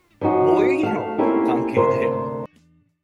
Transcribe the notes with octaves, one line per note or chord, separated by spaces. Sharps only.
F3 C#4 D#4 F#4
A3 F5
A#3 C4 C#4 E4 F4 G4
D2 C3 A#4 C5 E5